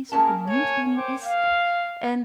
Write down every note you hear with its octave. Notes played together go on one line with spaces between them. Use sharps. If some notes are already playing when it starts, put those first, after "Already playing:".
A#3 C#4 G#4 A#4 A5
A#3 C#5 G#5
C5 G5 D6
F5